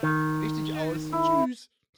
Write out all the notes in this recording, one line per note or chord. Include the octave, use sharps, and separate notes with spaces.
D#3
E4